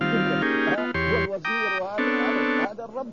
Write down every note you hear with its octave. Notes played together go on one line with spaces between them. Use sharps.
D#3 G3 C4 F4 F5
A#3 C#4 D#4 G4 G#4
B3 F4
E2 G4 C#5 C6
G5 A#5 D6 D#6
B3 C4 D4 A4 C#5